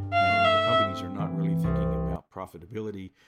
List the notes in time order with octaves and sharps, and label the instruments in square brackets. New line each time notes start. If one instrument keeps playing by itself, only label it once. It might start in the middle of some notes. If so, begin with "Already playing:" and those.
Already playing: [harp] G2
[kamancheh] F5
[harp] A3
[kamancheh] E5
[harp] C4
E3
C2